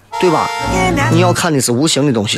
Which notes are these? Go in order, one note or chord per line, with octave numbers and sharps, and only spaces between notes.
A4 A#4 F5
A#1 C#4
A#2 E5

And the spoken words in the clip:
对吧？你要看的是无形的东西。